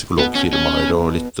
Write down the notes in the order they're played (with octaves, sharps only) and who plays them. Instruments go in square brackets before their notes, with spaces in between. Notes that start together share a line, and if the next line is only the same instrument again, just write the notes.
[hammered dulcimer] B2 [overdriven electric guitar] B3
[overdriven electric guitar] C#4
C#4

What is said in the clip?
psykologfirmaer og litt